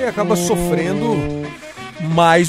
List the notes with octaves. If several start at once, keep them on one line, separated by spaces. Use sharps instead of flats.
F3
F3
D3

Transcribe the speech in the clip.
acaba sofrendo mais